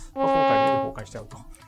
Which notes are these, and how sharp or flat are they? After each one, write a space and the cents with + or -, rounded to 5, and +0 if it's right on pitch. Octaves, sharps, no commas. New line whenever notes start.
C#4 -35